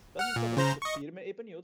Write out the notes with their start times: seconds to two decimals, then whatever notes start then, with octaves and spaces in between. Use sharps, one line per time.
0.19 F#5 F6
0.36 A#2
0.57 C#3 C5 A#5
0.82 D#5 C#6